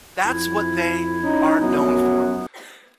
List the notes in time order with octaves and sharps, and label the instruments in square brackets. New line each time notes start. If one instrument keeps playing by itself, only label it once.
[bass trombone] F2 [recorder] E4
[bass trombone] C#4 [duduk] D#4
[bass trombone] F1 [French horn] F#2 [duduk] B3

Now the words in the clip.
That's what they are known for.